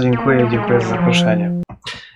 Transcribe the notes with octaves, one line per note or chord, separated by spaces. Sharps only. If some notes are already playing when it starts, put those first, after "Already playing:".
A#3
A3
G#3
G3
F#3
F3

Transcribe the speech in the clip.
dziękuję, dziękuję za zaproszenie.